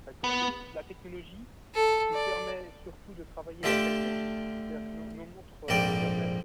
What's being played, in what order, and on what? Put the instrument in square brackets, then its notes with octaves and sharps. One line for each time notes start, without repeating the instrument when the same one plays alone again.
[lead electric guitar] B3
[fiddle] A4
D5
[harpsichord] D3 A3 F4 G4 G5 A5
A#1 F2 G#2 A#3 D5 G5